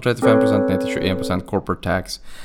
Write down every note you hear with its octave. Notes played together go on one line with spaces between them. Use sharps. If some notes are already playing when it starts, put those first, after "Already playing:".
C4 A4 B4 C#5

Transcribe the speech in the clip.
35% ner till 21% corporate tax.